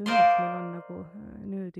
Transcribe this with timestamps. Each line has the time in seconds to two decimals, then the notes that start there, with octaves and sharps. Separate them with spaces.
0.06 A#4 C5 D5 D#5 F5 C6